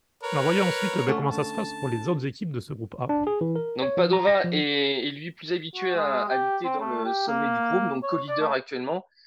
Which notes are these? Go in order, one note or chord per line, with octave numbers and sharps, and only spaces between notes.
A#4 B4 C#5
D3 A3 C#4
A5
D4
G#4
E3
A#4
C#5
F3
A#5
A#6
F3
F#4
G#3
G4
C4
A3
G4
A#3
C#5
D5
A3